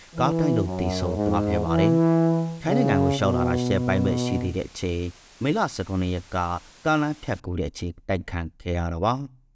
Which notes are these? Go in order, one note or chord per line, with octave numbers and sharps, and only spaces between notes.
E3
F#2
G#2
E3
C#3
B2